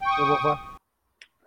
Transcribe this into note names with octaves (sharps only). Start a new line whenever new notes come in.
G5 C#6 D#6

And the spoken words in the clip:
por favor.